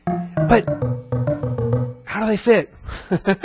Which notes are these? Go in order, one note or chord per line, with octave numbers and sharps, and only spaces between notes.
F3
D#3
D3
B2
B2
D3
B2
A#2
B2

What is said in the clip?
But how do they fit?